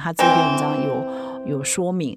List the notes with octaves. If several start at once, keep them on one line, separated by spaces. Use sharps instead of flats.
E3 C4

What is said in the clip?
他这一篇文章有有说明。